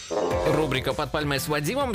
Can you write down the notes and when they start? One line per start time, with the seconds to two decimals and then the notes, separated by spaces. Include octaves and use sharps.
0.11 E2
0.16 G#2
0.21 F2